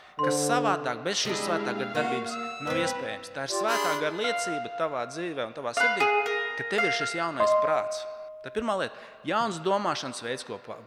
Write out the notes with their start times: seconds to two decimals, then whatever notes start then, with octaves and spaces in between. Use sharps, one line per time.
0.19 D3 C5 C6
1.25 G3 G#3 D4 E4 G#4 D#5
1.56 F5
1.95 A#3 F4 F#4
2.31 E6
2.67 G2 C4 B4
3.50 F4 G4 D5
3.67 D4 G#4 B5 C6
4.24 F5
5.77 B4 F5
6.00 G#4
6.26 A#4
6.78 F5
7.40 D#5 C6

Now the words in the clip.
kas savādāk bez šīs svētā gara darbības nav iespējams. Tā ir svētā gara liecība tavā dzīvē un tavā sirdī, ka tev ir šis jaunais prāts. Tā ir pirmā lieta- jauns domāšanas veids, ko,